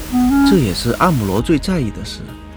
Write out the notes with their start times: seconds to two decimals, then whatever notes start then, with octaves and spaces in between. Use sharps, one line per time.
0.11 B3
0.31 C#4